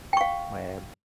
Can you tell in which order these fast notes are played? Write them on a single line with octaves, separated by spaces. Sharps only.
G5 C#6 F5